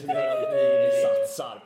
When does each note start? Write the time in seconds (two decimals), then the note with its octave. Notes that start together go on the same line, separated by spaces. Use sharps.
0.08 F#5
0.14 E5
0.33 D#5
0.52 C#5